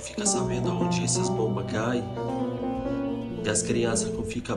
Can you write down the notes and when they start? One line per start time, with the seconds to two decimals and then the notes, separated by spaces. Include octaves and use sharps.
0.17 G#3
0.26 G3
0.34 B2 F#3
0.57 B2
0.64 F3
0.80 B2 F3
1.03 B2
1.15 F#3
1.25 B2 G3
1.47 B2
1.71 B2
1.94 B2
2.16 A#2 A#3
2.28 C4
2.40 A#2 B3
2.57 B3
2.63 A#2 C4
2.85 A#2 C#4
3.07 A#2 A#3
3.31 F3
3.38 A3
3.53 A#2
3.69 G#3
3.76 F3
3.93 G#3
3.99 A#2 A3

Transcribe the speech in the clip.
fica sabendo aonde essas bombas caem. E as crianças ficam